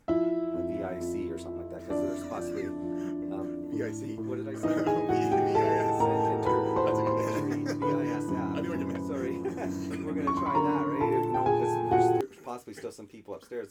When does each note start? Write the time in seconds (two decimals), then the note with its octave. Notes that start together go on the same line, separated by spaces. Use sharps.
0.08 F3 E4 E5
0.54 F2
1.00 F2
1.45 F3
1.90 F3 D4 D5
2.36 F3
2.82 F3
3.28 F3
3.73 A2
4.18 A2
4.63 E3 D#4 D#5
4.86 G#4 G#5
5.09 A2 F#4 F#5
5.32 G4 G5
5.55 A2 A4 A5
6.00 A2 A#4 A#5
6.45 A2 B4 B5
6.76 C5 C6
6.92 A2
7.06 C5 C6
7.36 D3
7.82 D3 B4 B5
8.28 F#2
8.74 F#2
9.19 F3
9.64 F#2
10.10 F#2
10.27 C#6
10.37 C6
10.46 B5
10.55 D3 A#4 A#5
11.01 A#2 A4 A5
11.34 G5
11.46 A#2 G#4 G#5
11.91 A#2 F#4 F#5